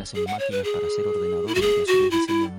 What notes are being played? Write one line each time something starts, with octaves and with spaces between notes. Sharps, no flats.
G#4
F#5
C#5
B4
G#4
E4
F#4
G#4
F#4
E4
E4